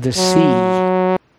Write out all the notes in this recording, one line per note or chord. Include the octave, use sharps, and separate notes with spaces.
F#3